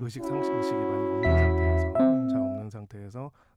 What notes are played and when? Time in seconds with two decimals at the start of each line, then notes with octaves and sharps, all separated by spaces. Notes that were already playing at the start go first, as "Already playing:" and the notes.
0.21 C#4 E4 F#4
1.23 E2 E5 B6
1.95 C4 E5